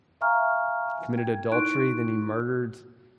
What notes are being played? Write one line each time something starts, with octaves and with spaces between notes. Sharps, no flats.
E5 F5 G#5 A#5 C#6 F6
G5 G#6
D#4 E4 C6 C#6 F#6 D7